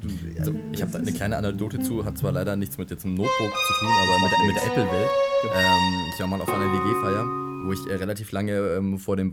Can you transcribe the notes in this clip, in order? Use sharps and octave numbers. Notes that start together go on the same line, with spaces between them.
E2
D#3
A3
F3
B3
D1
G2
C4
D1
C#3
C5
D#6
A#5
B3
C#5
A#5
C#3 F#4 C5 D#6